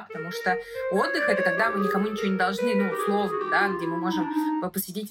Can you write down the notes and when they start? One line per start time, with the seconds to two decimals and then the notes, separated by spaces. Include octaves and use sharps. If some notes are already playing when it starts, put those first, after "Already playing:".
0.10 A4
0.14 A#4
0.35 A#4
0.75 C5
0.96 C#5
1.16 D5
1.27 C5
1.37 C#5
1.57 G4
1.68 G4
1.77 G#4
1.97 A4
2.17 A#4
2.58 B4
2.78 A#4
2.91 G4
2.99 G#4
3.19 G#4
3.32 F#4
3.40 G4
3.60 F4
3.80 E4
4.01 E4
4.11 D#4
4.20 D4
4.30 D#4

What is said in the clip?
потому что отдых это когда мы никому ничего не должны, ну, условно, да, где мы можем посвятить